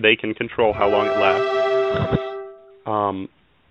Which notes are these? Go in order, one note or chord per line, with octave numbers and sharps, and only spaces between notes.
G4 E5